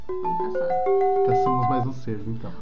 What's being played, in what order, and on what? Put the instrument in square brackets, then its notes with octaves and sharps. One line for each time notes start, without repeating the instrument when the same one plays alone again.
[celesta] F#4
A5
F#4
C5
F#5
G4
F#5
G4
F#5
C6
F#5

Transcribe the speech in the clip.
Vamos caçar. Caçamos mais um cervo, então.